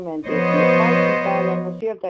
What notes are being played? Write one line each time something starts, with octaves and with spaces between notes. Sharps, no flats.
F3 B3 C5 C#5 D#5